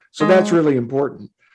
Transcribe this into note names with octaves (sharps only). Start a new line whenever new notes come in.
G#3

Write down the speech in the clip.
So that's really important.